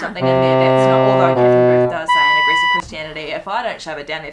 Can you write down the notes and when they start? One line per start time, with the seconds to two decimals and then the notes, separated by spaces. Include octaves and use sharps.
0.21 C3
1.35 B2
2.08 B5